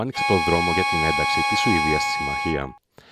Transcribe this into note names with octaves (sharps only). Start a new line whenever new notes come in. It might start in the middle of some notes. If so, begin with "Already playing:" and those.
G#5 C#6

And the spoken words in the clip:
άνοιξε το δρόμο για την ένταξη της Σουηδίας στη Συμμαχία.